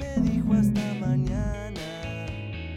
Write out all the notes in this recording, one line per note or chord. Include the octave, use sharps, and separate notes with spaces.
E3 A3 B3
C3 G3 G#3
C#3 B3
G#1 G2